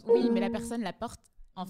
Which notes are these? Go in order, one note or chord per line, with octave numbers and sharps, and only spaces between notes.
A#4
F#4
A#3